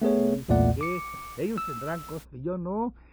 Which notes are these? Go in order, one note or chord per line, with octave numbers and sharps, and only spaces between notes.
A3 B3 G#4 C#5
B1 E2 A#2 A3 D5 F#5
D6 C#7
E6